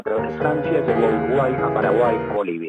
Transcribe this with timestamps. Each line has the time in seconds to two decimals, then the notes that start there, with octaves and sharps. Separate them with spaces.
0.06 A4
0.17 D#2 A#4
0.41 C#3 B4
0.64 E3 B4
0.88 D#2 G4
0.96 G#4
1.02 G4
1.11 D#2
1.36 C#3
1.58 E3 G#4
1.82 D#2 B4
2.05 D#2 A#4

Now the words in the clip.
a través de Francia, llegó a Uruguay, a Paraguay, a Bolivia.